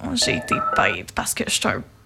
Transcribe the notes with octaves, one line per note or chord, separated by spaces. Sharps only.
D#5
E6
C5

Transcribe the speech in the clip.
J'ai été bête parce que je suis un